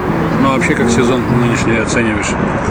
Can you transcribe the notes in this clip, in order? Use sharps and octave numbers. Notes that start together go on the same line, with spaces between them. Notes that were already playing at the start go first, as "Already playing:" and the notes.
Already playing: F#4
E3
A#2
F3
A#2 F#4
F3
C3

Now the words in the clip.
Ну, а вообще, как сезон нынешний оцениваешь?